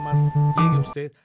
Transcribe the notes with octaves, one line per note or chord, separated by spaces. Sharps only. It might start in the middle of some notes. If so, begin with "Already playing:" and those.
Already playing: A5
D3
D3
E3 D6
C#3